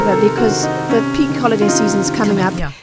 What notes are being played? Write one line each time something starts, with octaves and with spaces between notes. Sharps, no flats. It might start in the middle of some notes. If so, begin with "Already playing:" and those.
Already playing: C3 D#3 A4 A#4 C5
C3 A4
F#4
D#3
D#4
C3 C#4
D#3
F4
C3 D#4
D#3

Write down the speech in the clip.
because the peak holiday season's coming, Coming, up. yeah.